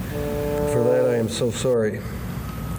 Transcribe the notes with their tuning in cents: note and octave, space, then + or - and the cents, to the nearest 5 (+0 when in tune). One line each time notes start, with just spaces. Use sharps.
D3 -10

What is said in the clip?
For that, I am so sorry.